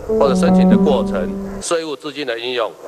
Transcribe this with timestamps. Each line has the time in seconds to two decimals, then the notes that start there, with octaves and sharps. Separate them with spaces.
0.09 A3
0.26 F#3
0.48 F#3
0.71 G3